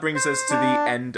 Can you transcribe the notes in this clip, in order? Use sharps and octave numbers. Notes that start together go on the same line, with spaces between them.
C5
D4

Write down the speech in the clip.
brings us to the end